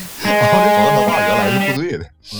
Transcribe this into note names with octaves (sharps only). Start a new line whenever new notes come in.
G#3
A#3
G#3
G3
G3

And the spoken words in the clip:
完，我这朋友他爸原来是部队的，